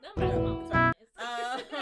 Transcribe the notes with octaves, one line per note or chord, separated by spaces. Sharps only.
E1 A1 A2 E3 F#4
E4
B1 F#2 B2 E4